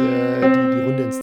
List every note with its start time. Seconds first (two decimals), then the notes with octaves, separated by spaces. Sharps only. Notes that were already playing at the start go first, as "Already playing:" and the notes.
Already playing: C4
0.42 C4